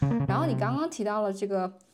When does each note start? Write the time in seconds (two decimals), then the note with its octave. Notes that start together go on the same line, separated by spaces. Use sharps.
0.02 C#3
0.11 A#3
0.19 C#3
0.28 C3